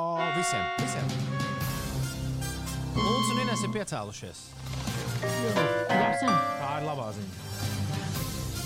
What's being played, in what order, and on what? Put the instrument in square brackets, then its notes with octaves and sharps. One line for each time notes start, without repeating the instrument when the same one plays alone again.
[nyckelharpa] F#4 F5
C#5
[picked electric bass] B2 G#3 A3 [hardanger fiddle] C6 C#6
[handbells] G4 D#5 A#6
[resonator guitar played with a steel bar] E4 F4 D5 [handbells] B4 F#6
[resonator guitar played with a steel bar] A#2 D#3 B3 [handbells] C#5 F5 B6
[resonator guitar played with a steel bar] C4 D4 [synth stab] D6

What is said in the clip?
visiem. visiem. Ulus un Ines ir piecēlušies. Jau. Jau sen. Tā ir labā ziņa.